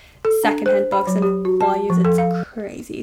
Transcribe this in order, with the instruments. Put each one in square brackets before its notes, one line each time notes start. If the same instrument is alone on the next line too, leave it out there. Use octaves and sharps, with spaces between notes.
[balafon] A4
D4
C5
B5
F#3
G4
F#4
A5
F3
A4
F5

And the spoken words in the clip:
secondhand books and use it's crazy.